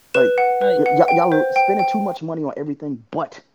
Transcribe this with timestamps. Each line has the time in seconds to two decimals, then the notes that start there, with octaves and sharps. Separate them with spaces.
0.14 B4 E7
0.38 F#5
0.61 B4
0.86 F#5
1.08 G5
1.32 C5
1.56 G5
1.79 G5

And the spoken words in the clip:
Like y- y- y'all spending too much money on everything but